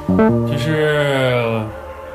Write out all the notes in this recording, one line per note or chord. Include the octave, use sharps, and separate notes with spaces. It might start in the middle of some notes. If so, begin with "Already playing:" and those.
F#2
A3
A#2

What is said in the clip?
就是